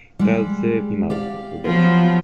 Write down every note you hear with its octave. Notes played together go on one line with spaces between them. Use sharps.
G3 G#3
G4 D5 F5
F3 F#3 B3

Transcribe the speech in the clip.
трябва да се внимава в бъдеще.